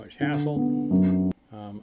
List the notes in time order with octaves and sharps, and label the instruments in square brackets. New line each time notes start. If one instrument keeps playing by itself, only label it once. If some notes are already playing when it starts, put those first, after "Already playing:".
[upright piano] D3
B3
F#2